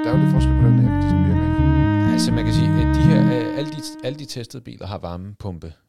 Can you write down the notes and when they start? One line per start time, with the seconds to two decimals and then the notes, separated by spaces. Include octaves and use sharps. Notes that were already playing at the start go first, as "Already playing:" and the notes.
Already playing: D#4
0.13 D3 F#3
0.37 C2 D#4
0.61 B2 G#3 C4
0.85 F#1 D4
1.09 F2 C#3 F#3
1.33 E1 D#4
1.58 D2 C#3
1.82 G#2
2.06 F3 A#3
2.30 A1 D#4
2.54 G2 D#3
2.79 C#2
3.03 C3 E3 G#3